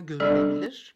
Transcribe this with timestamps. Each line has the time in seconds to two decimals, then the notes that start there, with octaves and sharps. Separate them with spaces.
0.20 G3 D4 A4 D5